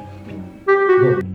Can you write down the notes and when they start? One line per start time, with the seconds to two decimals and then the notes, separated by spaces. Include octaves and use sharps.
0.68 G4
0.88 F#4